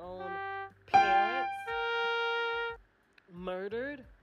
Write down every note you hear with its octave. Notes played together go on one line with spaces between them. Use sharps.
G4
F4 G5
A#4